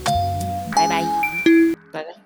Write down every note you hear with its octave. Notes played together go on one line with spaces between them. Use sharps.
F5
G#5
D7
E4